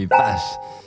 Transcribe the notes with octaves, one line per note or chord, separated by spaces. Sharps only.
C5 F5 G5 G#5 A#5